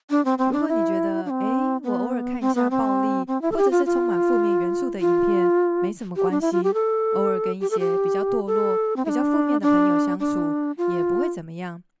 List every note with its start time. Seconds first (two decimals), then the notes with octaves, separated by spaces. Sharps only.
0.10 D4
0.25 C4
0.38 C4
0.53 D4
0.68 E4
1.25 D4
1.30 C4
1.84 B3
2.41 C4
2.55 B3
2.70 C4
3.27 C4
3.42 E4
3.52 A4
3.57 G4
3.71 F4
3.86 F4
5.00 F4
6.16 G4
6.31 D4
6.41 E4
6.52 F4
6.63 G4
6.74 A4
7.61 G4
7.71 A4
7.80 G4
8.47 A4
8.96 C4
9.05 E4
9.09 D4
9.62 D4
10.20 D4
10.78 F4